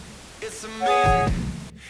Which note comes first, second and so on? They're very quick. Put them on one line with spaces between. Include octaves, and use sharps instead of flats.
C#5 F#5 G#4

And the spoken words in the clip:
it's amazing.